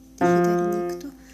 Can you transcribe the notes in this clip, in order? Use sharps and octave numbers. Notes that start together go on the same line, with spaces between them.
F3